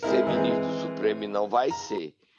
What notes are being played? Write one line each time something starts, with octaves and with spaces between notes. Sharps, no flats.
G#3 C4 E4 A#4
E3 G#3 C4
A#5